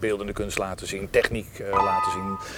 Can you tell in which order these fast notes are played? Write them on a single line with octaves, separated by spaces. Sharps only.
B5 D#6 A5